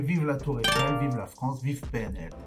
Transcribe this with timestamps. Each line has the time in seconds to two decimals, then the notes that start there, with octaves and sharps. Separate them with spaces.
0.64 G5
0.68 D5
0.72 A5
0.75 A#4
0.79 F5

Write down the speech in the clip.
Vive la Tour Eiffel, vive la France, vive PNL.